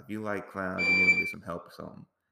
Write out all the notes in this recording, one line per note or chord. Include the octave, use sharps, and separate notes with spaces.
D7